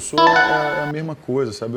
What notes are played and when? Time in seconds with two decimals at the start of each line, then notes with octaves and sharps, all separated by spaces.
0.18 E4
0.27 A5
0.36 F#5